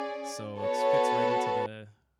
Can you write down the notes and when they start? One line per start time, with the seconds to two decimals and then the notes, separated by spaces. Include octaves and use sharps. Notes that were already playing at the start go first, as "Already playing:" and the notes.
Already playing: C#4 G#4 D5
0.59 B3 F#4 A4 C#5